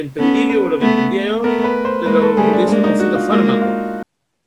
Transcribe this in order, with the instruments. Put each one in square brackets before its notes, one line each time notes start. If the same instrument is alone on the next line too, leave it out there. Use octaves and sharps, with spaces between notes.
[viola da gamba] B3 C#4 [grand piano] A4
[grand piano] B4
[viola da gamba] A3 B3
[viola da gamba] A3 B3 [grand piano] A#4
[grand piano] B4
C5
[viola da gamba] G#3 A#3 [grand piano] B4
[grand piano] A4
[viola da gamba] G3 A3 [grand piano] G#4
[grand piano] D4
[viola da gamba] G#3 A#3 [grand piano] D4
[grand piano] D#4
F#4
F4
[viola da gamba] G#3 A#3 [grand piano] F4
[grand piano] F4